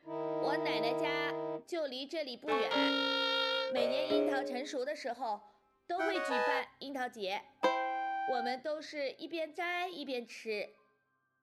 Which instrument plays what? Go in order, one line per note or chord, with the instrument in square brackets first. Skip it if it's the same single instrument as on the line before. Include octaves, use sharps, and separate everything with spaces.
[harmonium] D#3 D#4 E4
[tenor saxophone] A3 [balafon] A4 G#5 C#6 [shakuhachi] C5
[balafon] C#4 D5 A#5 [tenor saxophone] A#4
[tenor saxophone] C3 [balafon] D5 D#5
[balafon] D4 G#4 D#5 [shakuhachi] C#5
[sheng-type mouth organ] E4 F#5 G5
C#5 D#5 F#5
B4 D#5 G#5 A5
[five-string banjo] E4 C5 [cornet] G5